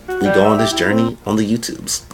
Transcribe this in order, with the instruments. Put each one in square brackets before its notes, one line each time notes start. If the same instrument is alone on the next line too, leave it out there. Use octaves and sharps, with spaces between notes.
[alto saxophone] F#4
G3
E5
G4
E4
C4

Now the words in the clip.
we go on this journey on the YouTubes.